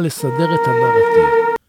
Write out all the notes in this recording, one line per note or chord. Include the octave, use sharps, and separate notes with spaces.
A#4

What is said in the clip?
לסדר את הנרטיב.